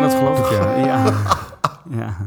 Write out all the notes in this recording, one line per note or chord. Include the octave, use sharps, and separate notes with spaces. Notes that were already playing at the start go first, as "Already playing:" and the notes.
Already playing: C4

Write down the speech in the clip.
dat geloof ik, ja. ja. ja,